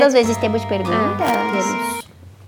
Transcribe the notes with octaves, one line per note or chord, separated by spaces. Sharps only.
G2 A#3 D#5 E5
B3 G4 D6 D#6
E4 A#4 F#5 C6
A3 B3 E5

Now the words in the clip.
das vezes temos perguntas. Temos.